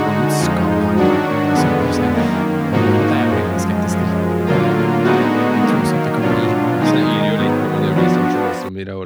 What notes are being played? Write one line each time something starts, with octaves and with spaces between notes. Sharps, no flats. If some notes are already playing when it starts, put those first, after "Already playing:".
Already playing: D3 G#3 D#4 F#4
F2 F3 G#3 D#4
D#3 F#3 D4 F#4
F2 D3 G#3 B3
F#2 D#3 A#3
G#2 F3 A#3 D#4 F#4
F#2 F3 G#3
F#2 F3 G#3
D3 F#3 A#3 F4
D3 G#3 B3 D#4 F#4
D#3 F#3 A#3
B2 F#3 D4 F4
D#3 G#3 D#4
G#2 D#3 F#3 B3
F3 B3 D4 F#4